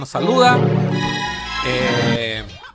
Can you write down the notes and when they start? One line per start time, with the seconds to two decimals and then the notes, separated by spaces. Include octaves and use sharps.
0.12 F3 G#4
0.42 A#2 D3 F#3
0.88 G#5 B5 A#6
1.41 C6 E6 G#6
1.76 G2 A#2 C#3 A#4 G6 B6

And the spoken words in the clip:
nos saluda. Eh,